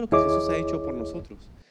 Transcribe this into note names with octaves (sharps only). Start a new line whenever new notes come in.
D#2 E4 G#4 C#5 D#5 D6